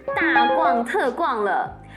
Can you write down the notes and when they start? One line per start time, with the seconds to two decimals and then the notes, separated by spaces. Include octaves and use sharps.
0.08 C#5
0.21 E4
0.36 G#5
0.49 C5
0.65 F5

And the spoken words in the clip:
大逛特逛了，